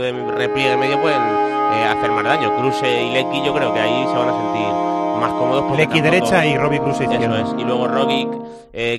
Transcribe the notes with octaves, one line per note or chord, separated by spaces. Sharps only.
C#3 G#3 D#4 G#4
F3 G#3 D#4
C3 D#3 A#3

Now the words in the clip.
de repliegue medio pueden eh, hacer más daño. Kruse y Lecky yo creo que ahí se van a sentir más cómodos porque Lecky tampoco- derecha y Robbie Cruz Eso izquierda. es. Y luego Rogic, eh,